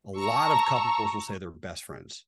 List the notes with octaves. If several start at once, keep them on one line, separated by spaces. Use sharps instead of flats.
A5 A#5 C#6 E6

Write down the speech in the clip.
A lot of couples will say they're best friends.